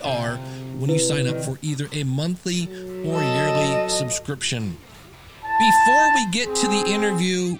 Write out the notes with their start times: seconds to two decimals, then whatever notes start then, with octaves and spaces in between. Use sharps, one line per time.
0.05 C3
0.89 E4 B4
1.28 D#3
2.66 F#3
3.14 A4 D#5
5.44 E4 A5
6.43 C4 G#4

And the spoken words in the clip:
R when you sign up for either a monthly or yearly subscription. Before we get to the interview